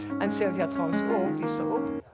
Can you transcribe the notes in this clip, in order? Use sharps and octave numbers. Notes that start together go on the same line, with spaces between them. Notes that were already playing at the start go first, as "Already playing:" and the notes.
Already playing: G#2
C#4
G#3
C#4
C#4
C#4
G#3
F4
D#3
A#3
D#3
C#4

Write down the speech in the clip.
En Sylvia trouwens ook, die is er ook.